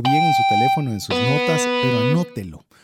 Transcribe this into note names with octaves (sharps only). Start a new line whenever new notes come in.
G5
B3